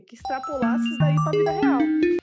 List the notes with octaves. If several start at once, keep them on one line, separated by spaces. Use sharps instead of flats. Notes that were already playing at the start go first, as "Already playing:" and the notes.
G5
E6
A#3
F7
D#3
D6
G#4
G5
C#4
D#4
F4